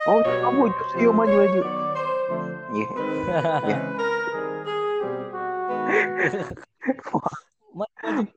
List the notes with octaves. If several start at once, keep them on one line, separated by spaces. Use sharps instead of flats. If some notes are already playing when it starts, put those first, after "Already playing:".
Already playing: D#5
B2 G3 B3 C#5
C5
C3 F3 A3 C4
C#5
D#3 F#3 B3 D5
C5
D3 F3 A3 C4 C5
D#3 G#3 C4 B4
C#3 E3 G#3 C4
A#4
D#3 G3 C4 G#4
G#4
B2 G3 C4 G4
F#4
D#3 G#3 B3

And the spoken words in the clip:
Oh ya kamu yuk maju maju. Iya. Iya. maju maju.